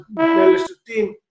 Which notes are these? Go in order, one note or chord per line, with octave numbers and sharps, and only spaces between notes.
E4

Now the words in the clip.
ניתנה לשוטים,